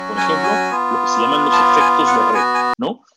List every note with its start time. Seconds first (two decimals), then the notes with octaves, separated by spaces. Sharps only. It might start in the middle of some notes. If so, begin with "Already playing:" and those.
Already playing: F#3 C#4 F#4
0.18 G#5
0.44 G#5
0.71 B3 F4
1.52 A5
1.80 G#5
2.07 F#5
2.34 B3 F#4 G#5
2.54 G#5